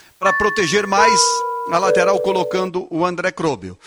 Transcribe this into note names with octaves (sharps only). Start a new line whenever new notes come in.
C#6 A6
A#4 B5 F6
A4 B4 D5